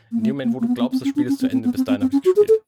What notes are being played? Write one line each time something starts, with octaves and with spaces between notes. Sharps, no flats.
A#3
A3
A#3
A#3
B3
B3
C4
C#4
D4
C#4
C4
C4
B3
C4
C4
C4
C#4
F#4
G#4
A4